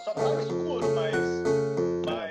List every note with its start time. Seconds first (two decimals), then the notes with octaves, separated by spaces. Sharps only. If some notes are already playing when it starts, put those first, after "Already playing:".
Already playing: F5
0.17 C#3 A3 C#4
0.50 F2
0.82 C#3 A3 C#4
1.13 F2 F#5
1.45 C#3 A3 C#4
1.77 F2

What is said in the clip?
Só tá escuro, mas mas...